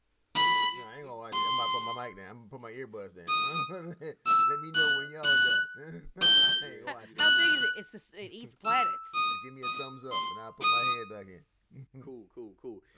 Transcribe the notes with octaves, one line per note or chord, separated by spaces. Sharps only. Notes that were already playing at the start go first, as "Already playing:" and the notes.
B5
C6
D#6
E6
F#6
F#6
G6
F#6
E6
D#6
D#6
C6
D#6